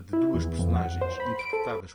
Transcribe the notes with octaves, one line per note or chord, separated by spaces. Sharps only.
E4
E2
F2
F#5
C5
B5
D7
A4